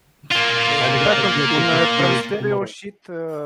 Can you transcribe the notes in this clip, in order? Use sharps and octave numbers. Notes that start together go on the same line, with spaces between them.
A#3 F4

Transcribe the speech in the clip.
Mai degrabă atunci, un uh, transfer reușit uh,